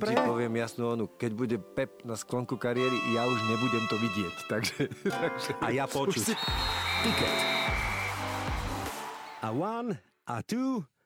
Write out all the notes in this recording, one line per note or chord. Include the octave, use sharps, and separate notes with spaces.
E3 D4
E5 C#6 E6
A#3 C4 B4
C#3 F#3 A3
C4 D#4
D#3 F3 G3 C4 C#4
A5